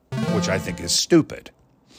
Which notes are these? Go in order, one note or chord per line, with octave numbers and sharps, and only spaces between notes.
C3
A3
D#3
F3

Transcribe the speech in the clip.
which I think is stupid